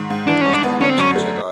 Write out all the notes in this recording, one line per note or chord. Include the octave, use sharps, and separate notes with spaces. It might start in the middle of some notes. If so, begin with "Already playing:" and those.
Already playing: G#2 D#3
G#2
E3 D4
G2 C#4
D4
B3
D3 C#4
C4
F#2 C#4
A3